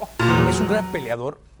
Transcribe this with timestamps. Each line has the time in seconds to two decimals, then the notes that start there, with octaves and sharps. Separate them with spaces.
0.19 A#2
0.28 E2
0.37 F#3